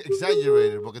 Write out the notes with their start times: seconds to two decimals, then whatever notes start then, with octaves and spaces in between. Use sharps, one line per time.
0.09 G4
0.27 G#4
0.45 G#4